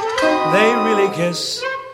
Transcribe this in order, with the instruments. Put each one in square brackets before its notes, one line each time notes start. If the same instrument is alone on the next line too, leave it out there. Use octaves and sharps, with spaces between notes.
[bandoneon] C4 F#4 B5 [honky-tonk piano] D#4 [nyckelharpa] D#6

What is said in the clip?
they really kiss?